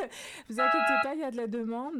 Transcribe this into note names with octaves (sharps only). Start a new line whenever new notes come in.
E5 G#5 E6 F6